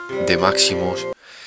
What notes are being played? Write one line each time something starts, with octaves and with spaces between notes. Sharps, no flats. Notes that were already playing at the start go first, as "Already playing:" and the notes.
Already playing: F4
C3 G3
D5
A#2 F3
C5